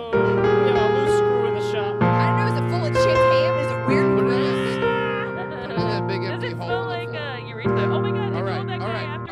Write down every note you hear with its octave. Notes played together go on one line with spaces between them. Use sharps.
A#2 G3 A#4
G4
G#4
G#4
G#4
A#2 F3
C5
C5
C3 G3
A#4
A#2 F3
A#4
A#2 G3